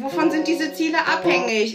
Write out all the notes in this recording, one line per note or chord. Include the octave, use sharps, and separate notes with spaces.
F3
F#3
F#3
F3
F#3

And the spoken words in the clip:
Wovon sind diese Ziele abhängig?